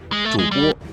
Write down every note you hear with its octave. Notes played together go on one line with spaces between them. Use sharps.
G#3
A3
G#3
G3